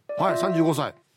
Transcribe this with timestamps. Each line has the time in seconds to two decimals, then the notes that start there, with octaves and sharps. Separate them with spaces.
0.09 D5
0.19 E5
0.29 F4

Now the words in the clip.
35歳。